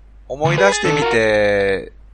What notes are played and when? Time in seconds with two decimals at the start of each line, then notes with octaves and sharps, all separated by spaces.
0.45 D2
0.58 G#4 B4
0.72 A6
0.85 D#3 D4 A4
1.02 F4 F#4 A#4